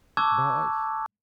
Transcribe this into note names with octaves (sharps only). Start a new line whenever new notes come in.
A5 C#6 D6 E6 F#6 G#6